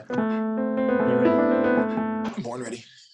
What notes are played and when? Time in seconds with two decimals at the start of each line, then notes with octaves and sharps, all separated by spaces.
0.10 B3
0.18 A3
0.57 C4
0.77 C4
0.89 B3
1.00 A3
1.11 B3
1.25 E4
1.38 D4
1.51 C4
1.64 B3
1.77 A3
1.97 A3